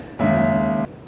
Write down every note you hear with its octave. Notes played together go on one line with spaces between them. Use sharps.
D#2 C#3 G#3 E5